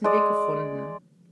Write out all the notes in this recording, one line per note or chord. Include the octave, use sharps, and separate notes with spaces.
G#3 D5